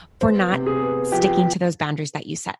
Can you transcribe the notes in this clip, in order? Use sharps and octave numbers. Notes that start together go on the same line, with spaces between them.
B3 C5
C3
G#4
B3
F3 G4